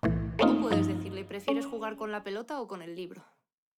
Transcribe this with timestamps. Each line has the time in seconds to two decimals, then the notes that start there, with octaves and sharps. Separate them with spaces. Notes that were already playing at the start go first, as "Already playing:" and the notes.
0.03 B1 A2 E3
0.39 A3 A#3 C4 C#4 D#4 F4
0.71 G2 F3 D#4
1.48 C#4